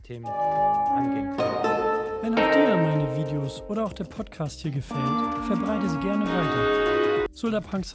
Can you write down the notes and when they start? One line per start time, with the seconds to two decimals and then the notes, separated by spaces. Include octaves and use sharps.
0.24 G#1 G#2 D5 G#5
0.88 C#4
1.38 G#2 D#5
1.64 A4
2.37 C4 D#4 A4 A#4
4.91 A#3 D4 D6
5.45 C#4
6.24 E1 D#4 F#4 G#4
6.86 F4 B4